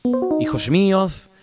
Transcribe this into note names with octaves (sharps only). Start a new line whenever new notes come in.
B3
C5
F#4
D#4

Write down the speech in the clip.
hijos míos,